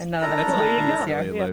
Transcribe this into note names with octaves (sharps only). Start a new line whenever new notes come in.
D4 E4 A4 A#4 A#5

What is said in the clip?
And none of them That's Well, Well, there you go. really Yeah, live.